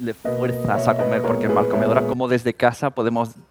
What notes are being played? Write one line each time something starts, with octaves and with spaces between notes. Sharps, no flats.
B2 A#3 B4 D#5
B2 A#3 C#5 E5
B4 D#5
A#2 G#3 B3 A#4 C#5
G#4 B4
A#2 G#3 B3 C#5 E5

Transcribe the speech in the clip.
le fuerzas a comer porque es mal comedora, ¿cómo desde casa podemos